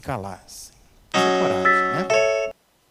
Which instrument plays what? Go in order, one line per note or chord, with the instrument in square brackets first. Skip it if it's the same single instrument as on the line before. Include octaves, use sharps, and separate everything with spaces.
[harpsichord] F#3 C#4 D#4
[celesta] E6 A6 B6
[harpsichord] A4 C#5 [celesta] E5